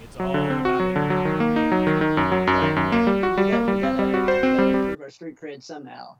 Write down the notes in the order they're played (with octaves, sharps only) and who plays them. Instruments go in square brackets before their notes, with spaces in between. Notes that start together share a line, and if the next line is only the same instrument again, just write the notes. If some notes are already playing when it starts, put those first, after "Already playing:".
[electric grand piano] F#3
D3
C4
F#4
F#3
D3
F#3
D#3
A#3
D#4
F#3
D#3
D#3
F#2
F#3
F#2
D#3
F#2
A#3
G3
F#4
G3
A#3
G3
C4
G3
F#4
C5
C4
G3
G3